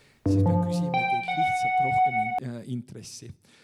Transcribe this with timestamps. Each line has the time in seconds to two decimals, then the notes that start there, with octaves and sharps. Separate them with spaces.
0.26 G2
0.46 F3
0.94 G5
1.28 F#5